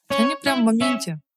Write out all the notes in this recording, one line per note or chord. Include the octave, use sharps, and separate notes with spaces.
C#4 C#5
E4
C#4 E5